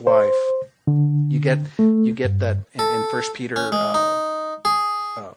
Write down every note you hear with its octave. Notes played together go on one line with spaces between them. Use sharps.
C5
D3
A3
G2
A4
C#4
G#3
D#4
G#4